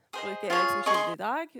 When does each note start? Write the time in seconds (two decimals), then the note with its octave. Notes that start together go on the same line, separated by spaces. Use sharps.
0.13 G#4 C5 D#5 D#6
0.50 F4 G#4 C#5
0.86 G#4 D#5 C#6
0.94 C6